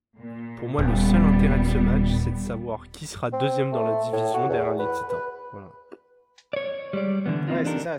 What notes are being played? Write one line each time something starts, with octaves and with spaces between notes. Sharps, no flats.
A#2
D#1 G3 B3
C4
A3
A2
F#4
E2
B4
B4
C#5 D5
G3 G#3 D5
D3 E3 B3
A#3 C4 D4 D#4 F4
D4 D#4 G4 A4 A#4